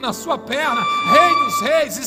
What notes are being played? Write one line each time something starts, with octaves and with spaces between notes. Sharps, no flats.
D6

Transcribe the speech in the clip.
na sua perna: Rei dos Reis e